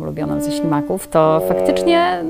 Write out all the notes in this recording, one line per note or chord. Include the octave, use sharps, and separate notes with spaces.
D4
F#2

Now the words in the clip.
ulubioną ze ślimaków, to faktycznie